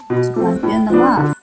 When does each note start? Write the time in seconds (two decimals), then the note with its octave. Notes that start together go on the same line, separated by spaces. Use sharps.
0.10 B2
0.36 A3 C4
0.63 A2
0.90 F3 B3 D4
1.17 D3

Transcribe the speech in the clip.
時間っていうのは、